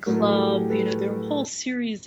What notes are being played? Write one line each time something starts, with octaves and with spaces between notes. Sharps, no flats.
A2 F#3 A3 A#4
A4
G#4
G4 A4
A4 B4